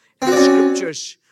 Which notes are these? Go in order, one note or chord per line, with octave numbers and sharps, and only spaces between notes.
C4 C#4 F#4 D5